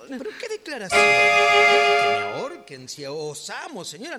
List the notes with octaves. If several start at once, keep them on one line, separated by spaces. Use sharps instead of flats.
G#4 D5 F5